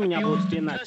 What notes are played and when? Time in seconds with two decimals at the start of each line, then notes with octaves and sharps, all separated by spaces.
0.15 G#3
0.24 E3
0.33 F#3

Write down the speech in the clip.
меня будут пинать,